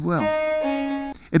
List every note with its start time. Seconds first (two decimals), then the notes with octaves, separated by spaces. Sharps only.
0.18 D#4
0.61 C#4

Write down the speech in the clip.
will. It